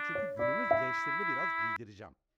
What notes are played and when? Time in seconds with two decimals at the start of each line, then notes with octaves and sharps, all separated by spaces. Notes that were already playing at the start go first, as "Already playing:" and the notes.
Already playing: D4
0.15 C#5
0.39 E4 D5
0.71 E5